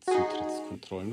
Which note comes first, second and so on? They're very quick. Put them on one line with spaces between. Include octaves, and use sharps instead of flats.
F#4 G#4 D#4